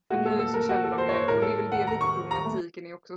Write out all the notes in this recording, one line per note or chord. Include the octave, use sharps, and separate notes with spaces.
A#2 A3 F#4
A4
A4
A#4
F#4
A4
C5
C#5
C5
A2 A3 A#4
A4
F#5
A#5
C#6
A#5
A3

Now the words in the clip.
För nu så känner de ju, och det är väl det lite problematiken är också